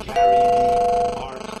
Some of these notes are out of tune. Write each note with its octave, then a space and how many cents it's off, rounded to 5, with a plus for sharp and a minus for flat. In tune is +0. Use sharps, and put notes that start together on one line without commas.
B4 -10 F5 +0